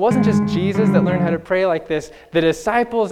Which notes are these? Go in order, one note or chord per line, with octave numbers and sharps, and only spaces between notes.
G2 D#3 G#3
G2 D#3
F#2 D3 F3 G3
F#2 D3 F3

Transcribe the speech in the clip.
wasn't just Jesus that learned how to pray like this. The disciples